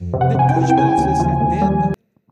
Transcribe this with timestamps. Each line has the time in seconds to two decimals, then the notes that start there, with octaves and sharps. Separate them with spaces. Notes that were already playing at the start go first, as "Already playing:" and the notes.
Already playing: F2
0.14 C3
0.21 F#5
0.35 C3 G#5
0.49 G5
0.56 E3
0.70 G5
0.78 C#3 G#5
0.98 D#2
1.20 F3
1.41 D#2
1.62 G3